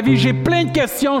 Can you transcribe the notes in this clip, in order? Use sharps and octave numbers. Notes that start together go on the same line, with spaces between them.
C3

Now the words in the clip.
vie, j'ai plein de questions.